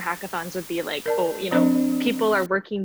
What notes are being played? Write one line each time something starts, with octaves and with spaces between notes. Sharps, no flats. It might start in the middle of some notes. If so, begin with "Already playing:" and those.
A#4 D5 A5
F3 C4 D4 C5 D5 D#5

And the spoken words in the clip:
hackathons would be like, oh, you know, people are working